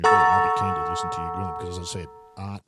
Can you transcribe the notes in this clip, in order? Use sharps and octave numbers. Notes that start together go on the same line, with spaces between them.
A4 F#5 A#5 C#6 E6 A6